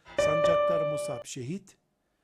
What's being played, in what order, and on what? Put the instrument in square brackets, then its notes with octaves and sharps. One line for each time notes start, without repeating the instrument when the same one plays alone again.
[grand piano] D5
D5